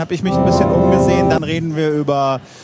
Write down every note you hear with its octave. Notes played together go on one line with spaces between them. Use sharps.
E2 C3 G3 C4 G4
F4
F4
G4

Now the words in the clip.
Habe ich mich ein bisschen umgesehen. Dann reden wir über